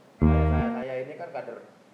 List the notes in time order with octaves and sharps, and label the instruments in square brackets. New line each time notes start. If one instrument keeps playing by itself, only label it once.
[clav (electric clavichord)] D#2 [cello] A#3